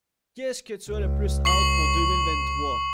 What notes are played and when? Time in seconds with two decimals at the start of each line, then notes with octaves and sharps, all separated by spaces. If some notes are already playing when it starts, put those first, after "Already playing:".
0.89 C#2
1.45 C#6 C7 F#7